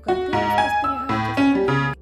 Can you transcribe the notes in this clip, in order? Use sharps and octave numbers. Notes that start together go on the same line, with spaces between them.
F#4
G#2
G#5
E6
A2
C#4
G3
C#3